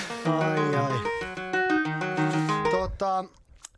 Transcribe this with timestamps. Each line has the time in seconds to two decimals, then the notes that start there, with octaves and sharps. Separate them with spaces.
0.10 A#3
0.25 D#3
0.41 F#3
0.57 G#3
0.73 G#3
0.90 G#3
1.05 A#4
1.21 F#3
1.37 F#3
1.53 F#4
1.70 D#4
1.85 D#3
2.01 F#3
2.17 D#3
2.33 D#3
2.49 G#3
2.65 A#4